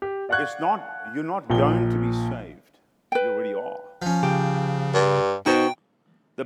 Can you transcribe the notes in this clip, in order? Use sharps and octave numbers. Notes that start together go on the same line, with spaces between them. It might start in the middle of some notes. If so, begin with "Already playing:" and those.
G4
D5 F5 F#5 C#6 F#6 G#6
A#1 A#2 F3 G5 G7
B4 G5
F3 C#4
C#3 G4
G2
B2 D#4 F#4 C5 G5 C#6